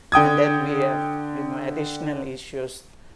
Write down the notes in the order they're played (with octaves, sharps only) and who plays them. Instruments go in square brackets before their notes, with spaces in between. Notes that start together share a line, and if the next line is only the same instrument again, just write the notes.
[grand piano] D3 G5 D#6 G#6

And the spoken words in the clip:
And then we have, you know, additional issues